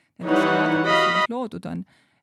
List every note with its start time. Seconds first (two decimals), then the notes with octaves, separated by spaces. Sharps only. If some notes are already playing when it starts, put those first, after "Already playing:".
0.24 E3 G3 D#4 B4 C#5 F#5
0.85 F#4 D#5 F5 B5